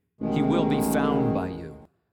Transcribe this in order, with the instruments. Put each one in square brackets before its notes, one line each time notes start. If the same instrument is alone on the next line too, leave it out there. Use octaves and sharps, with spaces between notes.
[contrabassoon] A1 [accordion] B2 D#3 G#3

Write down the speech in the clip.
he will be found by you.